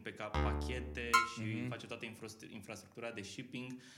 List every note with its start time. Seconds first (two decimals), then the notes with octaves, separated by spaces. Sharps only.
0.34 D2
1.13 C6 E6 F6 C#7